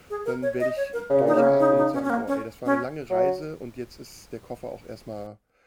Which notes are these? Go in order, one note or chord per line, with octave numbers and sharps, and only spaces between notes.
G#4
A#4
C#5
D#5
C#5
A#4
C#3
A#2
D#4
C#3 A#3
C#4
D#4
D#4
C#4
C#4
A#3
C#4
C#4
F#3